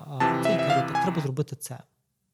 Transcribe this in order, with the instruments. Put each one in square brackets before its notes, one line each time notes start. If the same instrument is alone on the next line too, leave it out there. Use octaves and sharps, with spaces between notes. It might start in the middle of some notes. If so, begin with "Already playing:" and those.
[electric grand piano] F2 C3 E3 A5
E5
E5
F5
G#5